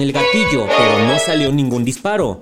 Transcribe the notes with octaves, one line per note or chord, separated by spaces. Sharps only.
B4 C#5 C#7
D4 G#4 A#4 C#5 D#5 F5
E5 G#6